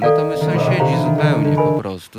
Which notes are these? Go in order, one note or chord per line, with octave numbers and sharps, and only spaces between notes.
D#3 A4 D5 F5
D#3
B2
C3
D3 G4 C5 F5 A#5
E3
D#3
D3
D#3
D3
A#4 D#5 G#5 B5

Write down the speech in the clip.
no to my No. sąsiedzi zupełnie po prostu.